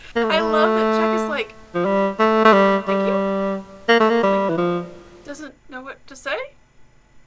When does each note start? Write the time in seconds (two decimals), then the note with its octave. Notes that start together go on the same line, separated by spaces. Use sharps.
0.16 A#3
0.24 A3
0.31 G3
0.39 A3
1.75 F3
1.85 G3
2.19 A3
2.45 A3
2.53 G3
2.88 G3
3.89 A#3
4.00 A3
4.10 A#3
4.23 G3
4.49 E3
4.57 F3